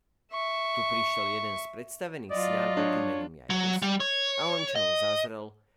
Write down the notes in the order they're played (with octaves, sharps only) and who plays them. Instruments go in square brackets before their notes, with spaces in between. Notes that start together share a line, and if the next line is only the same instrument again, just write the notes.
[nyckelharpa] E5 C#6
[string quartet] F#3 F4 [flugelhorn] D5 [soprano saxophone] D#5
[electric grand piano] D4 [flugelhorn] C#5
[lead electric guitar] F#3
G3
C#5
D#5